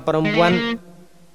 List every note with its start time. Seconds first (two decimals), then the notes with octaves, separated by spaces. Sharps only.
0.25 G#3
0.34 A3
0.52 A#3